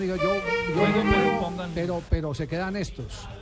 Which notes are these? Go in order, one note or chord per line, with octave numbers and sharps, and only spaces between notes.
D5
A#4
G#2 D#3 G3 G#4
G4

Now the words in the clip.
Digo, yo, yo Juego, pero pongan- pero, pero se quedan estos.